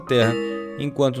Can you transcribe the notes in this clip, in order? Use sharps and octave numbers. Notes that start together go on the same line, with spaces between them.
G#3 E4 A#4 D#6 A6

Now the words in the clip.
terra enquanto